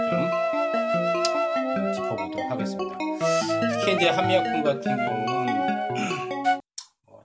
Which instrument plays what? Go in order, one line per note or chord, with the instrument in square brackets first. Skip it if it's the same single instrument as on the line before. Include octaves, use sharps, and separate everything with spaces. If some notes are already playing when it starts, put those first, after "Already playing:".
Already playing: [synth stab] A#3 [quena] E5
[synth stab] F3
F4
D4
A#3
F3
F4
D4
C4
G3
F#4
D#4
C4
G3
F#4
D#4
[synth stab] E3 [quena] E5
[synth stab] A2
[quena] E5
[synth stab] A#3
[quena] D5
D#5
[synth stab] G3
[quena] G5
[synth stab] E3 [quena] F#5
[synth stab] A2
A#3
G3
[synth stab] G#3 [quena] F#5
[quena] F5
[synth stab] B2 [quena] F#5
[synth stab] F#4
C#4
G#3
B2
F#4
C#4
[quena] F#5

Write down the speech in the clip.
좀, 좀 짚어보도록 하겠습니다. 특히 이제 한미약품 같은 경우는 뭐